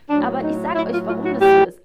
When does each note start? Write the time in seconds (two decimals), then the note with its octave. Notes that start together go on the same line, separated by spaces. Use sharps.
0.09 A2 F#3 D4
0.42 D#4
0.75 A2 F#3 E4
0.91 F4
1.08 F4
1.24 F#4
1.41 A2 F#3 G4